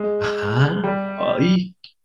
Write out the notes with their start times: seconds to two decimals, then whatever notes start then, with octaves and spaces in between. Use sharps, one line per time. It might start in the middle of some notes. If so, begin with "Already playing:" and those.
Already playing: G#3
0.84 G3